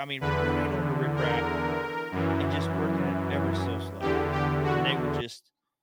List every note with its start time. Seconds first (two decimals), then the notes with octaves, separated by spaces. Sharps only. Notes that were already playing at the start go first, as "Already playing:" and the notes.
0.21 E2 D3 B4
1.16 A#4
2.11 F#2 E3
4.01 E2 D3 G4
4.32 G4
4.64 F#4